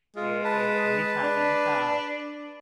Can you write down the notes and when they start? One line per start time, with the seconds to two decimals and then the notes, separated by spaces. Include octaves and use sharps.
0.16 G#3 F4
0.44 B4 A5
1.22 D4